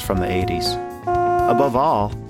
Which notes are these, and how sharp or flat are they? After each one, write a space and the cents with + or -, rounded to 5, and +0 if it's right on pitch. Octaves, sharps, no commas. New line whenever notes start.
F4 +40
F4 +20